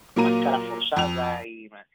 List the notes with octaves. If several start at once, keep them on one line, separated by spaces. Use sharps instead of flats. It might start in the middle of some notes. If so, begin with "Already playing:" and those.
A#2 F#3 A#3 A#5 D#7
F2 F7